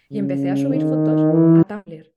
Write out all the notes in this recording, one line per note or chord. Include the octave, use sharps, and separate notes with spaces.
C#3
D#3
E3